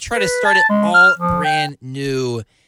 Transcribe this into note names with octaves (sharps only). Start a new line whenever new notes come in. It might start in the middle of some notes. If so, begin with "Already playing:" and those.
B4
A5
G#3
F6
F3
G5